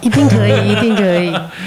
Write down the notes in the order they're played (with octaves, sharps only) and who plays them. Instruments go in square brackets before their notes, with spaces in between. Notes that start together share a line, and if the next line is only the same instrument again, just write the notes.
[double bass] A2
[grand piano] E3
G#3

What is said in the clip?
一定可以，一定可以。